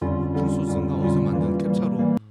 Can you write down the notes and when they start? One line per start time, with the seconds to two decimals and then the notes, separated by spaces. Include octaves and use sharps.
0.01 F2 D3 G3 C#4 F4
0.34 F2 D3 G3 C#4 F4
0.67 F2 D3 G3 C#4 F4
1.00 F2 D3 G3 C#4 F4
1.33 E3 G3 A#3
1.65 E3 G3 A#3
1.99 E3 G3 A#3